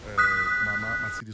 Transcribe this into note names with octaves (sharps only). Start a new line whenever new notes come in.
D#6 F#6 B6